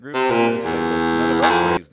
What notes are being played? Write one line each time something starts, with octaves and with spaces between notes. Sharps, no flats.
C3
A#2
E2
E2
F2